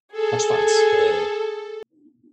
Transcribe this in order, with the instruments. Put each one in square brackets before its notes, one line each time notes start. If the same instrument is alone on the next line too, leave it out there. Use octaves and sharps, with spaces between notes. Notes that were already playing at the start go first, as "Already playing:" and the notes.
[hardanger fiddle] G#4 [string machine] A4